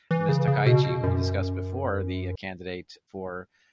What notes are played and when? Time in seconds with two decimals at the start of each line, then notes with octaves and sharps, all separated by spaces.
0.11 E3
0.29 C#3
0.47 C#3
0.66 B2
0.84 B2
1.04 F#2